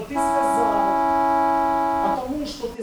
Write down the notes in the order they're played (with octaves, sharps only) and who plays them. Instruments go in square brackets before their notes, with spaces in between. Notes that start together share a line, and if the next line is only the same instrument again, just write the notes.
[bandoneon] C#4 E4